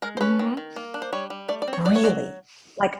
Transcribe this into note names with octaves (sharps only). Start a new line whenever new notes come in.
G#3 A#4
C5
C#4 B4
D#3
D#3
A#3
D4
C5
G3 C#5
G3
A3 D5
D5
C4
C#5
F#3 D5
C#5
F#3 D5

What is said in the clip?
Mm-hmm. really. Like